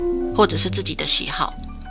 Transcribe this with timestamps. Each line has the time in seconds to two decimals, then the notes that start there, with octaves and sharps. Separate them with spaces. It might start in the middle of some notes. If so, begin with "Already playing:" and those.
Already playing: F4
0.13 C4
0.32 G2
0.51 G2
0.70 G2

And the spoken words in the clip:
或者是自己的喜好，